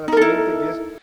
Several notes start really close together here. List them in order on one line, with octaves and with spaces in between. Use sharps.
D#4 A#4 A4 E4